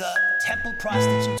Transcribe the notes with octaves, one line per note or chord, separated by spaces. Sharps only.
G#6
A2 B4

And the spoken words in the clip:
uh, temple prostitutes,